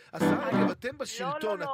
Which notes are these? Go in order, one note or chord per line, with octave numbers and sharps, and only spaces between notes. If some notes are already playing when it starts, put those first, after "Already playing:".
G2 E3 B3 D4
B2 G3 D4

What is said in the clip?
השרה רגב, אתם לא, בשלטון, לא, לא.